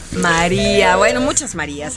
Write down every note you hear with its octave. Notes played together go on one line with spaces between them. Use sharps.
A#4
C5
E5
D5
E5
A#4
C5
D5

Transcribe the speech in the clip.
María, bueno, muchas Marías.